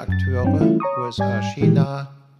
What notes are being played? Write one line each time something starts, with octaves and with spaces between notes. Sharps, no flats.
F#2 A6
G2 F#3 C4 C#4 D#4 G5
E3 G3 A3 C#4 E4 F4
C#5 A#5 C#6 D#6
G#2 G3 D5 G#5 G#6
A#2 D#3 E3 G#3 G4